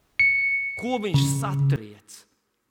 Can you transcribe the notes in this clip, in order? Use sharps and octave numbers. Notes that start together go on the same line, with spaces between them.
C#7
C#3